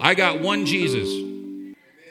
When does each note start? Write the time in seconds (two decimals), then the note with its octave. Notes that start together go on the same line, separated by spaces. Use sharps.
0.18 D4 C#5
0.35 E4
0.40 B3
0.50 D4
0.60 G3
0.65 E4
0.82 G3 G4
1.03 D4
1.24 B3
1.44 D4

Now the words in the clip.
I got one Jesus.